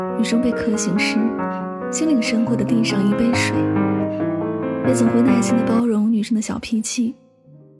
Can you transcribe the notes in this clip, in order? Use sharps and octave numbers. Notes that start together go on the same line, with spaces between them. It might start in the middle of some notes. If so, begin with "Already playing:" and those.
Already playing: F#3 F#4
B3
D#4
A#4
G#3
C#4
F#4
F#3
F#3
B3
D#4
C4
C3
E3
G#3
C4
G#2
D#3
G3
D#4
E3
A3
C4
A#2
A#2
G3
C4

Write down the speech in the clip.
女生被渴醒时，心领神会的递上一杯水，也总会耐心的包容女生的小脾气。